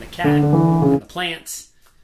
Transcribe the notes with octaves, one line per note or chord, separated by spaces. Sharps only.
D3
D3
E3
C#3